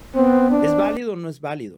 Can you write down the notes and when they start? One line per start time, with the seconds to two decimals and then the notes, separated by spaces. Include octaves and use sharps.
0.14 B3 C4
0.50 D4